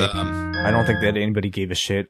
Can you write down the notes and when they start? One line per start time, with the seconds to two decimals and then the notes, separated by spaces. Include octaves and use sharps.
0.13 F2 D#4
0.54 D3 F3 G#6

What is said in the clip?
Like, um, I don't think that anybody gave a shit.